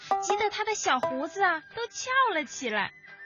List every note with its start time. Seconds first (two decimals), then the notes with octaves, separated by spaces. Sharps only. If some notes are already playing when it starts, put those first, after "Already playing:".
0.11 G4
0.30 G#4
1.03 E4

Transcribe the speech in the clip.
急得他的小胡子啊都翘了起来。